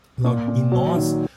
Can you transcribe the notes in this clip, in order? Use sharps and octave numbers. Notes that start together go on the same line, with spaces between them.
A#2
A#2
F#3
D#3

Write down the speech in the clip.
E nós